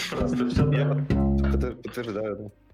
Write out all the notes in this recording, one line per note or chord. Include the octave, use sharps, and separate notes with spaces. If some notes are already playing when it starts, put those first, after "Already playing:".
B3
D3 C4
C#2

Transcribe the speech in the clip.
Просто все так. Это подтверждаю,